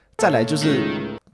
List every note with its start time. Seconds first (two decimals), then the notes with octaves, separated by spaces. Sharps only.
0.19 D#2 A2 A#3 A4 C#5
0.63 C#2 D#3